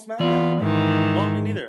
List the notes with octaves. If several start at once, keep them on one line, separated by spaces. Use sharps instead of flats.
E3 B3 F4 D5
G#2 D#3 E3